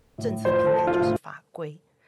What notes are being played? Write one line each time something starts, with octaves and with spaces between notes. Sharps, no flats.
A2
F3 C5
A4
F3
F4
A2